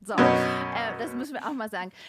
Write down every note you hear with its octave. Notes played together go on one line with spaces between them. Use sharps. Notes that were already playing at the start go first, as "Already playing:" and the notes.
F#2 B2 B3 C#4